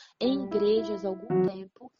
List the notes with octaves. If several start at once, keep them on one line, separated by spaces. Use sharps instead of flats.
G3 G4
E4
E4
F#3 F#4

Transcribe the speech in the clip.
em igrejas há algum tempo.